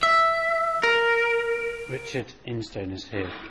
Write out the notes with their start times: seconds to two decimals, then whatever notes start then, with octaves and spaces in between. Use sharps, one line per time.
0.03 E5
0.83 A#4